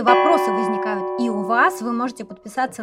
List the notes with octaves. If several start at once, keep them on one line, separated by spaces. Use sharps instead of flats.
F#4 D5 G5 B5